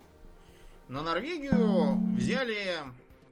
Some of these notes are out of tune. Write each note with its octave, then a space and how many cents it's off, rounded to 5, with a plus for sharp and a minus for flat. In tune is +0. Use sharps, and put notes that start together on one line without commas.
F#3 +0 A3 +0